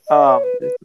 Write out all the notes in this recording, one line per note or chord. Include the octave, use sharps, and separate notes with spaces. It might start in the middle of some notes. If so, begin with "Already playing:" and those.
D#5
C#5
B4
B4